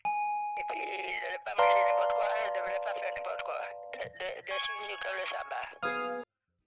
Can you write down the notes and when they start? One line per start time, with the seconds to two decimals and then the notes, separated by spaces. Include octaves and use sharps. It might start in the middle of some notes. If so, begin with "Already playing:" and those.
0.05 G#5
1.58 B4 D5 F5 A5 A#5 C6
4.51 G#5 C#6 G#6
5.83 B3 G#4 F5 D#6 F6